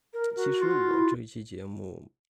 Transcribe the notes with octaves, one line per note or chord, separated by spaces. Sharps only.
A#4
F#4
F4
E4